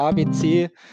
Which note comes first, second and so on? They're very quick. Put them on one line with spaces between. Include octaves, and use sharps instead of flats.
G3 D#3 C3 C4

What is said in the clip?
A, B, C